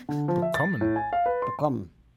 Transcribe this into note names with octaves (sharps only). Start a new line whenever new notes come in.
D3
F3
E5
A6
A2
G#5
F5
B4
C6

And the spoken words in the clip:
Bekommen. Bekommen.